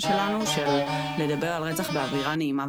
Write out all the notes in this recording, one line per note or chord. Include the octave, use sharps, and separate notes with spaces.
D#3 D#4
D#4
D3 D4
C#3 C#4
D3 D4
E4
D#4
D4
D#3 D#4
D#3 D#4